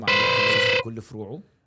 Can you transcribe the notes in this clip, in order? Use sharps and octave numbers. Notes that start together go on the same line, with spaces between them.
B4 C5